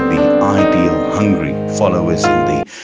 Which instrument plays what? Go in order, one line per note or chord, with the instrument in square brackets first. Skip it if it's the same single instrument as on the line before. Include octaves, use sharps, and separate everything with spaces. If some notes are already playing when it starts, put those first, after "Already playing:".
Already playing: [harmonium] D3 G3 B3 [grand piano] C4
[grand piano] D4
D#4
[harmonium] G#2 D#3 G#3
[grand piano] F4